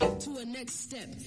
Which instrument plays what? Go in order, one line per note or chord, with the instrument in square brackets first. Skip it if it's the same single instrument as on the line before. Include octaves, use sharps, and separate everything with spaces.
[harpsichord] B2 D3 D#3 G3 A3 C4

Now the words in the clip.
to a next step,